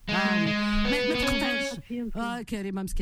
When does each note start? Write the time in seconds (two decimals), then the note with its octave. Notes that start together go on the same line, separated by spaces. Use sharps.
0.09 G#3
0.47 G#3
0.85 B3
1.15 B3
1.22 C#4